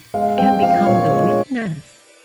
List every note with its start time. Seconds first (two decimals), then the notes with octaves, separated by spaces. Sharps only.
0.14 G#3 F5
0.38 C4 G5
0.62 F3 F5
0.86 A#2 C#5
1.10 G#3 C#5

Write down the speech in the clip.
can become the witness